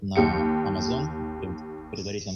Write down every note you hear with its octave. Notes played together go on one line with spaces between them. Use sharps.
D#2 G4 C#7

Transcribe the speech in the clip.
на Amazon при предварительном